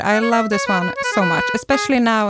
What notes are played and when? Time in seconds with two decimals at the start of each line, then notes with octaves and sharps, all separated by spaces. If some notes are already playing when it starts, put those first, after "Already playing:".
0.11 F#5
0.22 C#5
0.31 E5
0.52 C#5
0.67 B4
0.81 B4
0.96 C#5
1.04 B4
1.12 G#4
1.21 B4
1.71 G#4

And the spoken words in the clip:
I love this one so much, especially now